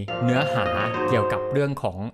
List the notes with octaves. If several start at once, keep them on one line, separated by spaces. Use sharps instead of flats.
A#2 F3 F5
F5
F5
D#5
C#5
G#2 F#3 C5